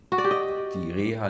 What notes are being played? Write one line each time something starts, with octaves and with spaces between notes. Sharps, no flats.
F#4
D5
G4
D#5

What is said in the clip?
die Reha